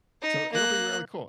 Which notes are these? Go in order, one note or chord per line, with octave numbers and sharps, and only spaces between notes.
D#4
A#3 F#6